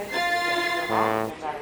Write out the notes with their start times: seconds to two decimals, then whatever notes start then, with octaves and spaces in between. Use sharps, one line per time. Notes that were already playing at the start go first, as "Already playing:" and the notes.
0.10 F4 A6 C7
0.89 A2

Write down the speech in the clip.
ad esempio, no? Andare